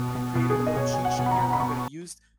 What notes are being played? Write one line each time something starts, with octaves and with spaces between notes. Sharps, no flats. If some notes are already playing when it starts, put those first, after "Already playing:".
Already playing: B2
B2
B2
G#4
B2
D#5
B2 C#5
B2 G#5
F#5
B2
B5
A#5
B2
B5
B2 C#6